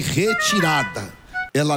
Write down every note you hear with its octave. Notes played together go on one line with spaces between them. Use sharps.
F5
D#5
D5
B4
F#5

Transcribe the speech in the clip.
retirada. Ela